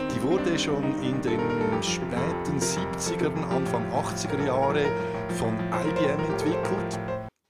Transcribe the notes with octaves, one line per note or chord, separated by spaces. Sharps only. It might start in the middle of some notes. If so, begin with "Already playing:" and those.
Already playing: D#3 C4
G2
D#3
C4
G2 D4
D#3
G2
D#3 D#4
G2
D4
D#3
G2 A4
A#4
D#3
A#4
G2 A4
F2 G4
F3
C3
F2 A4
F2
F3
C3 A#4
F2
F2
F3 A4
C3
F2
F3 G4
A2
F3
A2
F3
A2 A#4
F3 A4
A2
A#4
F3
A2 A#4
F3
A2
F3
A2
F3
A2 C5
F3 A#4
C5
A2
F3 A#4
G4
A2
A4
F3 C5
A2 A#4
F3
A2
C5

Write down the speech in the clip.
die wurde schon in den späten 70ern, Anfang 80er Jahre von IBM entwickelt.